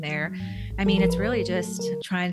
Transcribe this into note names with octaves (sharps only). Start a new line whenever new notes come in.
F#3
F#3
G#2
A1
A1
F3 A4
A#4
A1
B4
G#2 C5
A3 A#4
A3
A4
F#3
D3 A#4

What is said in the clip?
there. I mean, it's really just trying